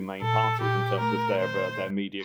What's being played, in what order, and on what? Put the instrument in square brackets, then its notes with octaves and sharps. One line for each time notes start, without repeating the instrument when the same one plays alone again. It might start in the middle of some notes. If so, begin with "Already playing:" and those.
[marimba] A#2 [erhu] A4
[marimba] A#2 [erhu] G4
[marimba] A3 [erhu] A#4
[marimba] D#3 [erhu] C5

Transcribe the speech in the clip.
main parties in terms of their uh, their media